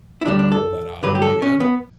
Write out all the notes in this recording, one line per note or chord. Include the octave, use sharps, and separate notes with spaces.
E4
D2 D3 G3 D4
D4
A4
G2 D3 F#3 B4
G4
A4
C#4
B3